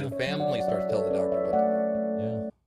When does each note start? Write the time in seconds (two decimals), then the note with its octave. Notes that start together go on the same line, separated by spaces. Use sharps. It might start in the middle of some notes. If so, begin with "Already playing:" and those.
Already playing: C#4
0.11 C#5 E5
0.27 F#3
0.40 D5 F#5
0.60 F#5
0.68 F#3 C#5 E5
0.89 A4 C#5
1.10 C#4 B4 D5
1.32 C#5 E5
1.45 E5
1.53 A3 D5 F#5
1.95 A3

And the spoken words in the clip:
the family starts telling the doctor what to do. Yeah.